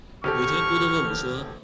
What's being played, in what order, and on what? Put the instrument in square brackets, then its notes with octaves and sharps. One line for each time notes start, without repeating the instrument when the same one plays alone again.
[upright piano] D#1 G4 A4 [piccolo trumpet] C#6 [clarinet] F6